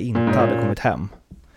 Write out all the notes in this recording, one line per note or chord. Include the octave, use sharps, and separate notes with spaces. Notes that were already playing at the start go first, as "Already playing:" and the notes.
A#2 A#3
G#2 C#5
A#2
C#4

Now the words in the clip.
inte hade kommit hem?